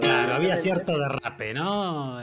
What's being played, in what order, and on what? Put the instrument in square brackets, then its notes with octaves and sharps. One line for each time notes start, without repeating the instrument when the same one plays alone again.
[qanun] F4 G#4 D5 G#5